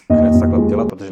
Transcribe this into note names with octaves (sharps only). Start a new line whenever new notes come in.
D#2 D#5
D#2
G#3